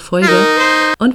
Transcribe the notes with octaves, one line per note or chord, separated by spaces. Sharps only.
F4
D#4 A#4
C5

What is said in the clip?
Folge und